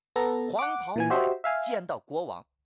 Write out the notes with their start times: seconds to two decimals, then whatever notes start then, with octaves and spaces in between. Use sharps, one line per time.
0.16 B3 A4 A#5
0.59 F#5 D6
0.96 A#2 E3 G#5
1.10 F#4 G4 C5 D#5 E5
1.44 E5 F5 G#5